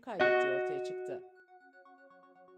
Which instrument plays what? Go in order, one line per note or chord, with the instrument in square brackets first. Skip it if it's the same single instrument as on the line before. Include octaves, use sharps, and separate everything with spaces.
[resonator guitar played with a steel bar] F#4 D#5